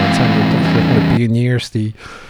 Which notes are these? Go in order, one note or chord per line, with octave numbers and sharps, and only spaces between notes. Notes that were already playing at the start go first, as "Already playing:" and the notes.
Already playing: E3 G#3 C4 E4 F5
E3 G3 C#4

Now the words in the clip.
Want het zijn de, toch zeg maar de pioniers die,